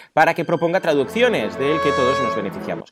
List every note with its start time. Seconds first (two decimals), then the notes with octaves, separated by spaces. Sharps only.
0.19 G6
0.65 F2 A3
1.54 C#5
2.22 E3 F#3 G#3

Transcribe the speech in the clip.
para que proponga traducciones del que todos nos beneficiamos.